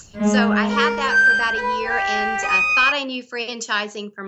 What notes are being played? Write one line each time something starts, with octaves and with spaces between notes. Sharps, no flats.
G#3
A#4
G6
B4
G4
D#6